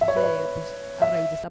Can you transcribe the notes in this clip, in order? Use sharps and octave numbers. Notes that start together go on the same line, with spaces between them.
E5
C#5
B4
C#5
E5